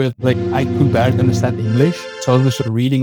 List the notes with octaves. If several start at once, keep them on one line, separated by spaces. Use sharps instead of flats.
F#2 A2 B3 F4
A4 C5 F6 G6 A6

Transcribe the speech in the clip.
it. Like I could barely understand English. So I was reading